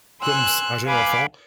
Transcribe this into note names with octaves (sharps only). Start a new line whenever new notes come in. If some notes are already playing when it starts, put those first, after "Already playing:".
G#5 C6 E6 F#6
B4 F5 G#5 B5 D6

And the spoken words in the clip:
comme un jeune enfant,